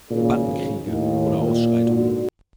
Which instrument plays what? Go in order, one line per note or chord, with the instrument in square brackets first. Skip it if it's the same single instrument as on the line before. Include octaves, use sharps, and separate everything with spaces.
[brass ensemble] G#1 C#3 G#4 [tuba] A#2
[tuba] B1
[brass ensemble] D#2 [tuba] A2
[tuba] A#2
[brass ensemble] G#2 D3 F#4